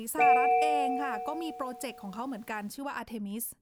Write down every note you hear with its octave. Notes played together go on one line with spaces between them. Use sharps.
A#4 F#5 D7 E7